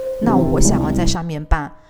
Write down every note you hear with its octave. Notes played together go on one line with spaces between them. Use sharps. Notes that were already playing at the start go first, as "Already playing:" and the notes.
Already playing: C5
C3 E3
C2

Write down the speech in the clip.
那我想要在上面办。